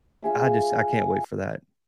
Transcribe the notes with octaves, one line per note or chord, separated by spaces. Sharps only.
F4 G#4 E5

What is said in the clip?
I just I can't wait for that.